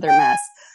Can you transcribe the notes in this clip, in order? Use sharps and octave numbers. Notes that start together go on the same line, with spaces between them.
G5
G#5